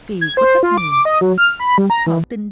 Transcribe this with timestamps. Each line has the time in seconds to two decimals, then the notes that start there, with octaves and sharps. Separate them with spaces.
0.21 G#6
0.37 C5
0.63 F4
0.78 D6
0.92 D6
1.05 D#5
1.21 F#3
1.38 F6
1.60 B5
1.78 G3
1.90 A#5
2.06 E3